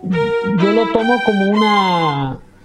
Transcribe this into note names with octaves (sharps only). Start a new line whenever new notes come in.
A#4
E4
G5
C6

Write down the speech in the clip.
yo lo tomo como una,